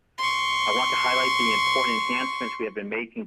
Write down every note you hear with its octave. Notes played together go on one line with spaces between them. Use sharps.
C6 C#6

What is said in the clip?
I want to highlight the important enhancements we have been making